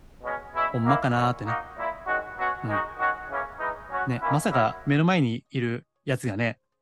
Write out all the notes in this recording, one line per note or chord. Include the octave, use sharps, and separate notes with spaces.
B2 G#3 C#4
B2 G#3 C#4 E4
D#3 F#3 A#3 E4
A#2 F#3 C#4
D#3 F#3 A#3 D#4 F#4
A#2 A#3 E4
D#3 G#3 C#4 F#4
B2 F#3 C#4 F#4
D#3 G#3 D#4 F#4
D#3 F#3 C#4 F#4
C#3 E3 A#3 C#4
E3 G#3 D#4
F#3 C#4 F#4
D#3 A#3 C#4 E4
F#3 A#3 E4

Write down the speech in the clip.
ほんまかなーってね。うん。ね、まさか目の前にいるやつがね、